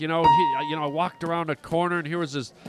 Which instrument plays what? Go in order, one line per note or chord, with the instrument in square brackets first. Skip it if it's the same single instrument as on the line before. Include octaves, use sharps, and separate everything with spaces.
[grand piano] A#5